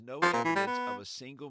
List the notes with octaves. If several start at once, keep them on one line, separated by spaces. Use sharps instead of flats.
F3
A#2
E3
G3
B3